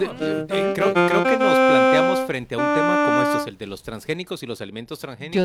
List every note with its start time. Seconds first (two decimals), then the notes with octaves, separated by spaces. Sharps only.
0.20 D#3
0.50 G3
0.79 G3
0.96 F3
1.10 F3
1.25 C4
1.40 C4
2.58 D4